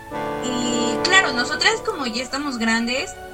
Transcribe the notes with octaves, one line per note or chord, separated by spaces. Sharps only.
A2 D3 F3 D4 B4 D6